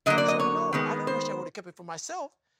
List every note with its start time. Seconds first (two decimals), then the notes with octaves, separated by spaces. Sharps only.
0.06 D3 F#3 A#3 D#5
0.18 D5
0.28 D#5
0.39 C#5
0.73 D#3 G#3 B3
1.07 C5